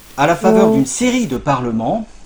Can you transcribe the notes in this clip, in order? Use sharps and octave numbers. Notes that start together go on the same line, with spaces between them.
A3